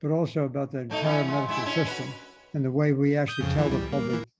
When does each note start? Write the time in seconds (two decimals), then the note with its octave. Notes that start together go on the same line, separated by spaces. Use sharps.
0.90 F#3 A3 D#4
1.03 E3 F#3 C#4
1.28 G#3
1.48 G#3 E4 G4
1.66 C#4 D4
1.87 F#4 B4
3.28 D#6 G6
3.40 F2 C#3
3.54 C#2 E3
3.71 G3
3.92 A#3
4.10 E3 A#3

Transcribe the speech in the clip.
but also about the entire medical system and the way we actually tell the public